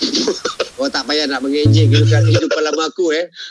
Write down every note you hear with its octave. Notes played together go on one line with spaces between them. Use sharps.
A2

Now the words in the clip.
Kau tak payah nak mengejek kehidupan, kehidupan lama aku eh.